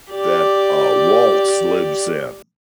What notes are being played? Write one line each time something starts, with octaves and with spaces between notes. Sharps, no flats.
G4 D5